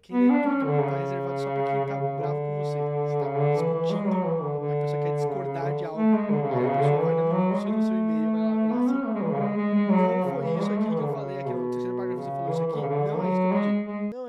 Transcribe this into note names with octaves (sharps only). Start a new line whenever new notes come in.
B3
D4
C#4
D3
C#3
C#3
C#3
D3
C#3
D3
E3
E3
G#3
F#3
E3
D3
D3
C#3
C#3
D3
A3
G#3
D3
C#3
B2
C#3
D3
E3
F#3
G#3
A3
B3
C#4
A3
G#3
E3
C#3
G#3
G#3
G#3
F#3
F#3
C#3
E3
G#3
A3
E3
D3
C#3
B2
C#3
E3
E3
D3
C#3
D3
F#3
G#3
G#3